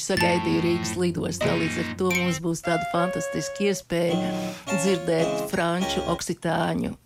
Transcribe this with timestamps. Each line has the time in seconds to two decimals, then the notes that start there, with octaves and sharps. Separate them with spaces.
0.17 F#2 A2 F3 A5 A6
1.41 A#2 G#3 D#4 E4 D#5
2.11 C4 C#7 D7
2.64 F5
2.97 C#5
4.09 A#1 D#3 F#3
4.67 C#4 A#4 F5 A5
4.87 F4 C#5
5.19 C#3 E3 G#3 C4
5.53 A#5
5.80 C#2 C#4 G4 A#4 G#5 A#5